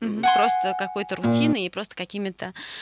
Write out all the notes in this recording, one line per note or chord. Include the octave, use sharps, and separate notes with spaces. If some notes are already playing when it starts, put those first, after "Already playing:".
F#5 G#5 C6
A#2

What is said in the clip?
просто какой-то рутиной и просто какими-то